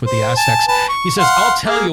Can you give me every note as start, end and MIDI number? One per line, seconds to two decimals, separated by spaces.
0.06 0.35 72
0.37 0.64 80
0.37 0.64 81
0.68 0.85 71
0.68 0.85 80
0.68 0.85 81
0.89 1.13 85
1.19 1.56 77
1.19 1.56 78
1.19 1.56 84
1.66 1.85 58
1.66 1.85 68